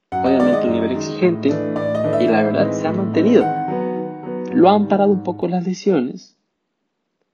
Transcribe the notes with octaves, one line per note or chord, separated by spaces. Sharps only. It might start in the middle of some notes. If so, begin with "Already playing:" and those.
F#2 F#5
D#5
D#3 G#3 D5
D#5
F#2
D#3 G#3
A2
E3 A3 D4
A2 D5
D#5
E3 A3 D4
E5
A2
E3 G#3 C4 D#4
A2
E3 G#3 C4 D#4
D#3 F#5
F#3 B3
D#3
F#3 B3
G#2
D#3 G3
G#2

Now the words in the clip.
Obviamente un nivel exigente y la verdad se ha mantenido. Lo han parado un poco las lesiones,